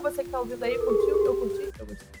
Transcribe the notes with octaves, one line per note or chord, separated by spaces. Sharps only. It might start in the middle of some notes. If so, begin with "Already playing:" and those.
Already playing: F4
B4
A#4
A4
G#4
G4
G#4
G4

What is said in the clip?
Você que tá ouvindo aí, curtiu? Eu curti? Eu gostei.